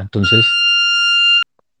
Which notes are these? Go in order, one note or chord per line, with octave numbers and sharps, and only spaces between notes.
F6